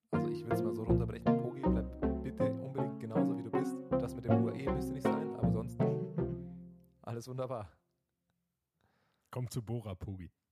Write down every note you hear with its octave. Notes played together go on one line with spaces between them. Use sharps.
F#2 D#3 A#3 F4
A2 F3 A#3 F4
C2 A#2 F3
C3 D#3 A#3 F4
C2 A#2 F#3 C4 D#4
C#2 C3 F#3 A3 C4
A2 F3 C4
C#3 A3 C#4
D#3 F#3 A#3 C#4
C#3 F#3 C4 F#4
C#2 C3 F3 C4
A2 F3 A#3 C#4 F#4
C2 C3 F#3 C4
A2 A3 C4 F#4 A#4
C2 A#2 F3
C3 D#3 F#3 A3
C#2 C3 F3